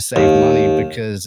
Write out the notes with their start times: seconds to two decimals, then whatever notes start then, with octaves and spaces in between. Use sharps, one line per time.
0.16 D#2